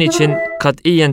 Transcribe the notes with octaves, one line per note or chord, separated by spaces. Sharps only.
E4
F4
G#4
E5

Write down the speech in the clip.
için katiyen